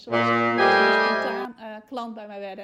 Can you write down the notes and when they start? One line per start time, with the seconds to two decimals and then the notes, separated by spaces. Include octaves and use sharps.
0.11 A#2
0.58 G3 A3 G4 C5 D#5 G#5